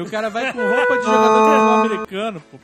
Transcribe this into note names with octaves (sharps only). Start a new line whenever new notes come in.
B4
A3 D#6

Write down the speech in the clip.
O cara vai com roupa de jogador de futebol americano, pô.